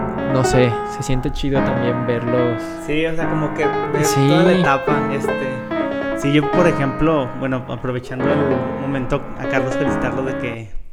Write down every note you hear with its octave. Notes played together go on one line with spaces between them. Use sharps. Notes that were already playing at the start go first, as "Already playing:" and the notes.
Already playing: C#2 C3 F#3 A3
C#4
D#4
F#4
A4
G#4
G#4
G#1 F#2 C#3 G#3 D#4
C#4
C#4
D#4
D#4
E4
G#1 G#2 D#3 G#3
G#4
G#4
A4
A4
G#4
C5
C#5
C5
F#2 D#3 A3 A4
A4
C5
E4
D#4
C#4
C#4
C#4
E4
E4
G#4
F#2 C#3 G#3 D#4
F#1 F#2 E3 A3 C#4
C4
C#4
C4
C#4
C4
C#4
E2 D#3 G#3
C#4